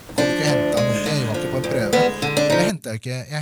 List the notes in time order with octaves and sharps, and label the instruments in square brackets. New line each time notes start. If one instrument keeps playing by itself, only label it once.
[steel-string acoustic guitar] F3 D4
D2
G#3
D3
F3
D2
G#3 B3
D3
D4
F3 D#4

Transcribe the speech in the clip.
kom jo ikke og henta noen ting. Jeg var ikke på en prøve. Jeg henta jo ikke,